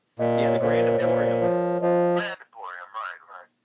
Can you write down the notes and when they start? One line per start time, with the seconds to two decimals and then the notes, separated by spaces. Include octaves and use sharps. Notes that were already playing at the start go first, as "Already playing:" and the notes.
0.19 A#2 D#5
0.35 D#5
0.47 C#5
0.61 A#2 C5
0.74 A#4
0.93 C#5
1.00 A#2 C5
1.42 F3 C#5
1.82 F3 D#5